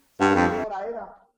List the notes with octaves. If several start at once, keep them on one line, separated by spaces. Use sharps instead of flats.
G2
F2